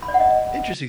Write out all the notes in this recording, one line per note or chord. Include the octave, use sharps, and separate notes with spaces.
B5
D5
F#5
D#5